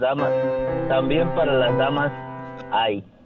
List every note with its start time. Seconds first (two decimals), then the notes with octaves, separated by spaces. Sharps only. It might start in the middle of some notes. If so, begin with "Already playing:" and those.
0.18 C3 C5
0.43 C3
0.67 E3
0.93 E3
1.18 C3
1.42 C3
1.67 C3 B4